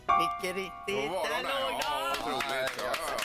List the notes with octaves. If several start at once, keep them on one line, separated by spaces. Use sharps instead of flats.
F5 G5 C#6 D6